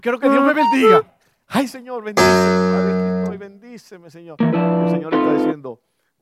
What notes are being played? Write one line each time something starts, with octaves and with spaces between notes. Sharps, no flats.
C#4
A#5
A4
F#2 F#3
E3 A#3
F3 D4 E4 B4
C4 D#4 F4 A4 B4